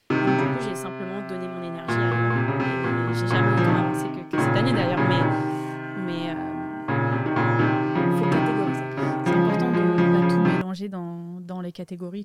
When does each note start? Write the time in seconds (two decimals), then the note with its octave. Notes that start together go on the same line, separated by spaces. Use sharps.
0.10 C3 D#3
0.27 C3
0.38 C#3
0.46 C3
1.88 A#2
2.12 A#2
2.30 A#2
2.36 C3
2.48 C#3
2.60 C3
2.84 A#2
3.07 A#2
3.31 A#2 C#3
3.57 F3
3.67 C3 D#3
4.33 D#3
4.38 A#2 C#3
4.74 C3 D#3
4.97 A#2 C#3
5.09 C#3
5.21 C3 D#3
6.88 A#2 C#3
7.12 C3
7.26 D#3
7.36 A#2 C#3
7.59 C3 D#3
7.95 C#3 F3
8.23 C#3
8.32 C3 D#3
8.67 C3
8.97 C#3
9.02 C3 D#3
9.26 C#3 F3
9.49 F3 G#3
9.73 F3 G#3
9.98 C#3 F3
10.22 C#3 F3
10.45 C3 D#3